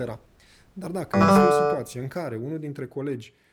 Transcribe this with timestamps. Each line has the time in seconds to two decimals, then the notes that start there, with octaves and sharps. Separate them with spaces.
1.14 G2
1.21 E3
1.28 G3
1.35 D3